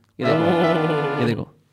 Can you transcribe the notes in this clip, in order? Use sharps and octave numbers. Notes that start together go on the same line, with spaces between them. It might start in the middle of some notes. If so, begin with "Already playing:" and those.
B3 D4 F4 E5
E5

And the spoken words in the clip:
ये देखो ये देखो।